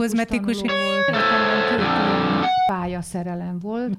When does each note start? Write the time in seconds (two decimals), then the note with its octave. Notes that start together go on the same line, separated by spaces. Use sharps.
0.69 C#5
1.14 A4 C5 C#5 E5
1.78 F2 D3
2.43 F#5